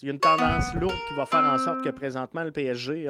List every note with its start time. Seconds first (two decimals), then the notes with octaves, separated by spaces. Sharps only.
0.23 C#5
0.38 B3
0.89 A#4
1.32 C4